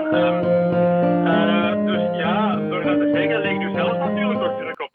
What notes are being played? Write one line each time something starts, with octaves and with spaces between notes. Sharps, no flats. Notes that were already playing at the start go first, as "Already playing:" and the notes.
Already playing: D#4
F3
F3
F3
D4
G#3
G#3
F3
G#3
D#3
D4
D#3
G3
F3
G#3
C4